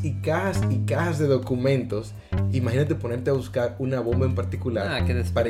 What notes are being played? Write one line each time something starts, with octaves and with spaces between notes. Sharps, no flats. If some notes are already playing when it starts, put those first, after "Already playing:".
Already playing: G2
G2
G#2
F#2
G2
F#2
F2